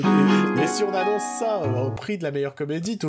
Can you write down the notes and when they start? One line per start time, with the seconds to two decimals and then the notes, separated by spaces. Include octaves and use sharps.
0.03 G3 B3 C#4 D#4 F#4 G#4
0.26 D4 F4 G#4
0.57 C#4 F#5
0.97 D#5 G#5
1.64 A2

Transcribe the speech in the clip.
Et, Mais- et si on annonce ça euh, au prix de la meilleure comédie, tout